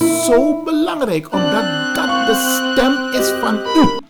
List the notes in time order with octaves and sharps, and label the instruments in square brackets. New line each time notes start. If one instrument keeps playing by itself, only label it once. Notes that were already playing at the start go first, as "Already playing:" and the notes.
[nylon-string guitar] E4
[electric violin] C4 F#6 [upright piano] D4 F#7
[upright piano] F5 C#6
G4 D#5
[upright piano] A#4 [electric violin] B5